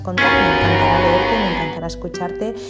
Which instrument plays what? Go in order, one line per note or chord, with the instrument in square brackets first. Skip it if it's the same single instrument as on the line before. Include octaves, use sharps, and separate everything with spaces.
[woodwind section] D#2 [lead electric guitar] B3 G#4 [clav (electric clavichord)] C#4 [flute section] F#4 G#5 A#5